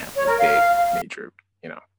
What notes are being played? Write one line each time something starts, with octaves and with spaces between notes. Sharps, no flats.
C#5
A#4
F5